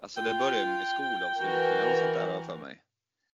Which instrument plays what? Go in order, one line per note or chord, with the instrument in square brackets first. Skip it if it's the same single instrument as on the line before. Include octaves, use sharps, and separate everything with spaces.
[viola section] F4 [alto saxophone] G5
[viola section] E3 F#4 A#4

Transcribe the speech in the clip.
alltså det började med skolavslutningar och sånt där har jag för mig.